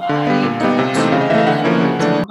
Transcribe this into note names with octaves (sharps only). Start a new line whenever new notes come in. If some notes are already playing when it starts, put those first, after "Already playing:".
Already playing: F5
D3
G3 B3
A#2
G3 B3 D#4
C3
E3 A3 C4 D#4
C#3 F5
D#5
E3 A3 E5 F5
D3 F#5
F3 A#3 C#4 E4
C#3
E3 A3 D4